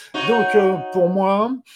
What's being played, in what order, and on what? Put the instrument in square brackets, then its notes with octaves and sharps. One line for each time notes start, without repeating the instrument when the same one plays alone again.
[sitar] D#4 F#4 C#5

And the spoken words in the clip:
Donc, euh, pour moi,